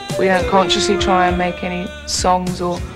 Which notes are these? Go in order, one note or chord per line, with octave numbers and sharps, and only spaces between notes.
D5
C5
B4
A4
F4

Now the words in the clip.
we don't consciously try and make any songs or,